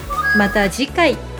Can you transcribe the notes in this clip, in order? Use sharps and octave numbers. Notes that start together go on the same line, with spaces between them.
D6
D#6
G#6